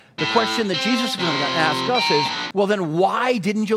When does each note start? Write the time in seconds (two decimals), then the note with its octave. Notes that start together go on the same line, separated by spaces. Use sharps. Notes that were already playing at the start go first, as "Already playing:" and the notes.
0.19 A2
0.74 C4
1.19 C3 F3
1.95 G5 A#5
2.25 A#3 D4